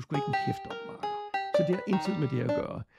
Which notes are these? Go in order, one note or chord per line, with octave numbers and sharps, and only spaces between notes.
G#4
G4
A#4
G#4
G4
D5
B4
D#3
G3
D4